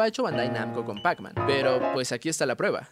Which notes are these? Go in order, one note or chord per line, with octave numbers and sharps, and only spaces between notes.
A#2 D#5 F#7
F#7
A#1 F4 B5 D#6
F4 F#4 C#5 E5
C#4 F4 C5 D#5 E5 G#5